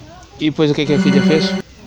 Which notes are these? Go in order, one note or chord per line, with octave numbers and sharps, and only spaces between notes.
F#3 G3 F#6 C7